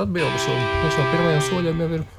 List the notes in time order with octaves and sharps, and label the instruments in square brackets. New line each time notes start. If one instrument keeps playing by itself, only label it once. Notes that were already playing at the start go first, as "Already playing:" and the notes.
[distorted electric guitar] C3 [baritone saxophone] E4 [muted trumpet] G4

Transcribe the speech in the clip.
atbildes. Un viens no pirmajiem soļiem jau ir